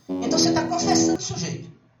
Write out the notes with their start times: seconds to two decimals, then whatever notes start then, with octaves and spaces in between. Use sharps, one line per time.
0.09 F#2
0.27 E2
0.81 E2